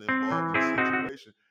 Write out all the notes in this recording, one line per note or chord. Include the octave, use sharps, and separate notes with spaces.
C4
E3
C4 E4 G#4
C4 D#4 F#4
F#4